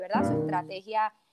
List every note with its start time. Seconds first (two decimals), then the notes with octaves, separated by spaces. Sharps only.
0.14 G3
0.20 G2
0.25 B2
0.30 D#3